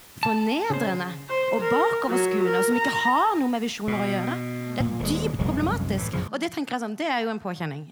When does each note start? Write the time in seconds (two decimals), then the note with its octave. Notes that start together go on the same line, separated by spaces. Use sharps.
0.23 A5
0.70 C#3 C5
1.28 C5
1.60 A#4
2.07 F#3
2.43 A#4
2.75 A#5
3.88 B2
4.80 A#2
4.99 D#1 G#3
5.38 F1 C2 F#2 G#3
5.97 A2 E3
6.13 F#2 C#3 F3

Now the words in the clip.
fornedrende og bakoverskuende, og som ikke har noe med visjoner å gjøre. Det er dypt problematisk. Og det tenker jeg sånn, det er jo en påkjenning.